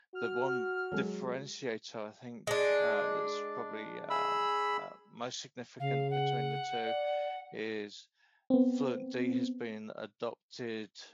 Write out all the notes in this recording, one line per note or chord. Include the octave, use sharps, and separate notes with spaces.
F#4 F6
F#3 G#3
G#3 D4
G#4 B5 E6
C#3 F5
F#5
D5
B3 C4